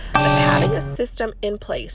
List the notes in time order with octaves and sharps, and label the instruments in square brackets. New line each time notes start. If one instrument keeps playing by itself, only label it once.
[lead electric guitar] B1 A5 [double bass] C#3 [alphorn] D4 [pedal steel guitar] G5 D6